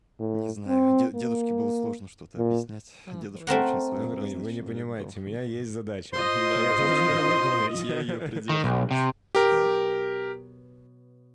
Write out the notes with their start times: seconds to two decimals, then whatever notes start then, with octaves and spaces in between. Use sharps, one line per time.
0.19 A2
0.68 C4
1.15 A#3
2.37 A#2
3.47 A3 C4 A#4 F#5
6.13 F4 C5 D#5 C6
8.49 D#3
8.64 B1
8.91 C3
9.35 G4 A#4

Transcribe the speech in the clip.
Не знаю. Де- дедушке было сложно что-то объяснять. А, Дедушка вот. очень Ну, своеобразный Вы не понимаете, у меня есть задача. Да, Я да, должен да. ее выполнить. Я ее придерживаюсь.